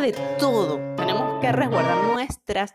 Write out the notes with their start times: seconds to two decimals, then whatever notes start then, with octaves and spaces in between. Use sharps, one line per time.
0.13 C#3 C5
0.98 E4 A4 D#5
1.42 C3
1.72 D#4 A#4 D5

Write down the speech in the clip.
de todo, tenemos que resguardar nuestras